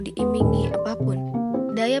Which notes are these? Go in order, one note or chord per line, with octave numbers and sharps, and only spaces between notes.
B3
D#1
D5
C3
A#3
C4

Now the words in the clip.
diimingi apa pun. Daya